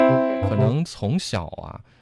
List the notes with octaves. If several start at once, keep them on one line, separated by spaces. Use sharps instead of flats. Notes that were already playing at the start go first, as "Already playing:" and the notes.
Already playing: C4 E4
C3
G2
C3